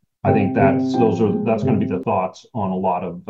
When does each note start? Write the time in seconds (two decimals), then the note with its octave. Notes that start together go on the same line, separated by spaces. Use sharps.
0.25 C3 G5
0.59 C3
0.94 F3 G5
1.29 G#3
1.62 C3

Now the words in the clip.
I think that's those are that's going to be the thoughts on a lot of